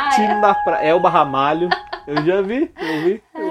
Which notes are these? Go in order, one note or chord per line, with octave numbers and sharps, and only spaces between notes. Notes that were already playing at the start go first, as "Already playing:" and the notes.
G#5 G#6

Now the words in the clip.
latino na praia. É o Barramalho. Eu já vi, eu vi.